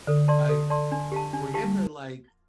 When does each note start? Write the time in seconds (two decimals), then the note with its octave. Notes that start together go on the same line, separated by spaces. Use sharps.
0.07 D3 A4
0.28 D5 A5 C6
0.49 A4
0.70 D5 A5 C6
0.92 D4
1.12 G4 F5 A5
1.33 D4
1.54 G4 F5 A5
1.64 G3